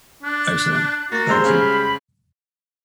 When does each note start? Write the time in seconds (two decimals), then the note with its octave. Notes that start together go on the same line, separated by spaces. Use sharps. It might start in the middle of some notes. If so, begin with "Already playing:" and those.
0.23 D4 F#6
1.12 A#3 F#4 A6
1.29 G3 G#3 C5 A#5 C6 E6
1.44 C#3 F5 B5